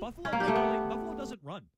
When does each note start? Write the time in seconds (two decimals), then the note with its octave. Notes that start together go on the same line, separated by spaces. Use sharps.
0.25 C#4
0.33 A#3
0.40 G4
0.48 A3
0.56 B3